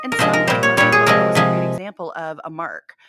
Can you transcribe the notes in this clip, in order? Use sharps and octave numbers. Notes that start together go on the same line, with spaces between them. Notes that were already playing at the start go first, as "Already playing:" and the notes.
Already playing: D#5
A#4
C3 F3 G#3 C5
A#4
A#2 G3 C5
C#5
A#2 G3 C#5
G#4
C3 F3 G#3 A#4
C3 F3 G#3